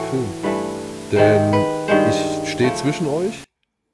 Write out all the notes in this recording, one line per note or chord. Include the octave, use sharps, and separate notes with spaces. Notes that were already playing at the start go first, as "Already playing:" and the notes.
Already playing: A2 E3 A3 F#4
G2 E3 A3 B4
C3 D#3 G#3 C5
B4
G2 D#3 G#3 C5
C#3 F3 A3